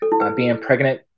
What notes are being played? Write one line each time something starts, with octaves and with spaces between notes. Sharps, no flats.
A4
E4
B4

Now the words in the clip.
uh, being pregnant,